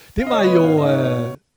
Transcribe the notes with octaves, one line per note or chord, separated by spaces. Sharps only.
F5
C#3 D#5
C#5
G#3 B3 F4 B4
C#5
G#2 F5
D#5
D#3 A#3
C#5
B2 C#5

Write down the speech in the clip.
Det var jo øh,